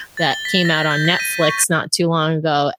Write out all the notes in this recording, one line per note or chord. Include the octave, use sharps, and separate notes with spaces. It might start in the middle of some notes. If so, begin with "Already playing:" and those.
A6
G7
B6
A#6
A#6
G6
B6
D#7
C#6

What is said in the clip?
that came out on Netflix not too long ago.